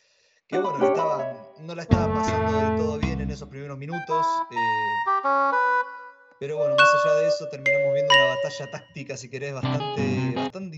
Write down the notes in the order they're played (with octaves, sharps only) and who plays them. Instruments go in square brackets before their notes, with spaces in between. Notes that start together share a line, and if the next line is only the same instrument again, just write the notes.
[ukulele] D4 F#4 C#5
B5
C#4 D4 G4 C#5
D#5 G#5 B5
C#5 E5
[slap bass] F#1 F#2 A#3 [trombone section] A3
[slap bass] F2 A2
C2
[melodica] G5
E4
A#5
G4
C#4
B4
[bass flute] D5
[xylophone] C#6 F#6 E7
[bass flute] C#5 [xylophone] C7
[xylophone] B5 A#6 F7
[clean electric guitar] C3 D4 D5
G#4
G2 B2
C3
C4 G#4